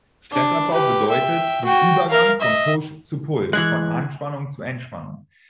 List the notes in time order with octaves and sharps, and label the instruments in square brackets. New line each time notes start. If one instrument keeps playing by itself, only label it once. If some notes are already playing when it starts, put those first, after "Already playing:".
[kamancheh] D4
G4 B4
E5 G5
F#4 G5
A#4 F5
D#5 E5
[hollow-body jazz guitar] E3 G#3 [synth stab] F#6 G#6